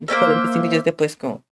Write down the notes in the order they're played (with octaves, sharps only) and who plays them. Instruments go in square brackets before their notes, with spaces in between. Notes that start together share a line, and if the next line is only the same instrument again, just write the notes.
[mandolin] A#3 C#4 C5 E5